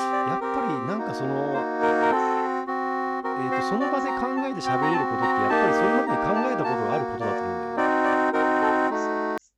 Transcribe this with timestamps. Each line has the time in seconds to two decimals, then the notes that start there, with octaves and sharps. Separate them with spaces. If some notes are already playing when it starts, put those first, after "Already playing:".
Already playing: C4 G4
0.13 D5
0.41 C4 G4 A#4
0.98 A#3 D#4 F#4
1.53 A#3 D#4 F#4 C5
1.82 A#4
2.02 A#4
2.11 C4 F#4 A4
2.67 C4 F#4
3.24 C4 F#4 A#4
3.51 C5
3.80 C4 F#4 D5
4.08 A#5
4.37 C4 F#4 A5
4.66 G5
4.82 A#5
4.93 C4 F#4 A5
5.22 A#5
5.50 A#3 D#4 G4 A5
6.07 A#3 D#4 G4 A#5
6.36 A5
6.64 A#3 F#4 A5
6.92 G5
7.19 A#3 F#4 D5
7.76 C4 D#4 F#4 D5
8.05 D5
8.33 C4 D#4 F#4 A#4
8.62 A4
8.90 A3 D#4 F#4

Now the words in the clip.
やっぱりなんかそのいや。えー、とその場で考えて喋れることってやっぱりそれまでに考えたことがあることだと思うんだよね。そう